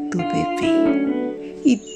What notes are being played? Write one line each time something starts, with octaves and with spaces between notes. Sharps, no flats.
F4
E4
C#4
B3